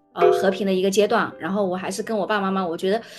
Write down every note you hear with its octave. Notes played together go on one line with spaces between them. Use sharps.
F#4 G#4 B4 F5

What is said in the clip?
啊，和平的一个阶段，然后我还是跟我爸爸妈妈，我觉得